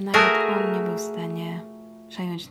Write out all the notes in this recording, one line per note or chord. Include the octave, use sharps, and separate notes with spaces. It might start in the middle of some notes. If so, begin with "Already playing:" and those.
A3 F#4 G#4 A#4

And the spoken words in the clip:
nawet on nie był w stanie przejąć